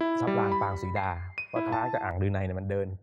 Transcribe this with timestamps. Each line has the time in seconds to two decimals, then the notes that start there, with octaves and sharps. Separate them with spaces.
0.01 E4
0.27 G3
0.52 B5
0.96 C7
1.38 D#7
1.56 E4
1.72 A5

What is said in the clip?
ทับลานปางสีดาเพราะครับช้างจากอ่างดือในเนี่ยมันเดิน